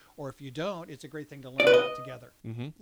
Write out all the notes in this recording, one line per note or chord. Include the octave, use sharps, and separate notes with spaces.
D5
B4
D#5